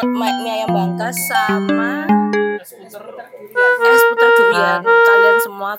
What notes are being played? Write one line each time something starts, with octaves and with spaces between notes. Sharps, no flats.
B3
G5
F3
C#7
G5
G3
D4
G#3
G#4
B4
A#4
A#4
F3
A#4